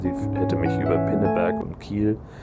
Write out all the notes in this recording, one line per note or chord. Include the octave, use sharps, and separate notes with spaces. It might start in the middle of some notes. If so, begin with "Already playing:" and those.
C#4
G#2
C#4
E3
E3 F#5
E3 E5
C#4
A3
A3 G#5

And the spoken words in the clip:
Die hätte mich über Pinneberg und Kiel